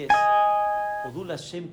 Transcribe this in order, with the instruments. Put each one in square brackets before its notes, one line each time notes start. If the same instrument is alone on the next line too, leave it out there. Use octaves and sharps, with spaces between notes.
[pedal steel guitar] D#5 G#5